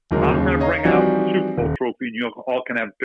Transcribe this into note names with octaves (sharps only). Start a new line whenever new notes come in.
D1 D#2 F#3 G#3 A#4
D#2 C#3
C#5 D#5 F5 A#5
E3 F3 G3 C4 D#4 F#4
D#1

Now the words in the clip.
I'm going to bring out the Super Bowl trophy, and you all can have a